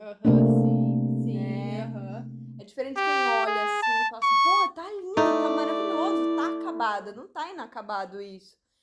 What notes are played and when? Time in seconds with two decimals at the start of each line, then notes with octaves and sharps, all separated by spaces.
0.25 C3 A3 A#3 C4 D4
2.97 G4
3.47 G#4
3.83 A5
4.23 C#6
5.17 A3 D#4 E4 D5